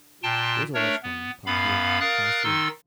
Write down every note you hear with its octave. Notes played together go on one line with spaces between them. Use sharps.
A#2 G5 A5 C6
A3 D4 A#4 C#5
B3
F#2 B3 F5 B5
A#4 F5 D#6 F6 F#6 A6
D#3 D#4 C6 E6 A6